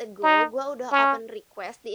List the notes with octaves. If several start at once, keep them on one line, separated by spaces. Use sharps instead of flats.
D#4
C#4